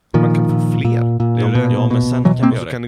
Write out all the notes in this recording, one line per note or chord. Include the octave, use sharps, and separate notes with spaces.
A#2 D#3 F3
A#2
A#2
A#2
B2
B2
B2 E3 F#3
A#3 C4